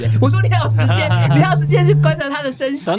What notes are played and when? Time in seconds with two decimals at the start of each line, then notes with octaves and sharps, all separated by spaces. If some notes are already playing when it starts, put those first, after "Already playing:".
0.04 A2
0.64 A2
0.94 G#2
1.09 A#2
1.25 C#3
1.39 D#3
1.55 D3
1.69 D3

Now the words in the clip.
哎， 我说你还有时间，你还有时间去观察他的身形短。